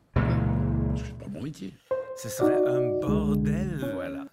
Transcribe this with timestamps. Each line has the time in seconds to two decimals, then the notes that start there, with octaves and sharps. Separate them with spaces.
0.16 C#2 A#2 E3 G#3
1.91 C5
2.40 D#4 F#4 D5
3.07 C2 D3 G#3
3.83 C#4